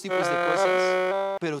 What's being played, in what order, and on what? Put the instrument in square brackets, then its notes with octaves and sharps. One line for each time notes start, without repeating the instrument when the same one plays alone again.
[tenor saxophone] F#3
F3
G3
F#3
G3